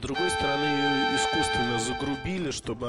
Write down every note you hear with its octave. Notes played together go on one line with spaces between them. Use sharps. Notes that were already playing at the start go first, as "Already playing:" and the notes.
A4 G5